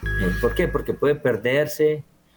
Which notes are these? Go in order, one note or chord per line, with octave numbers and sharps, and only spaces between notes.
G#1 G#6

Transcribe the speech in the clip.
¿por qué? Porque puede perderse,